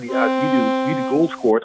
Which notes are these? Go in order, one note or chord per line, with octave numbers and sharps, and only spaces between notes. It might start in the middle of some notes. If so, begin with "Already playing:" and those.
C4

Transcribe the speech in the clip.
niet uit wie de, wie de goal scoort